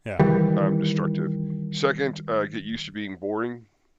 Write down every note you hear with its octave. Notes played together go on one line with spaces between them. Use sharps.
D#3 E3 G3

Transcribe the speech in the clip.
Yeah. Um, destructive. Second, uh, get used to being boring,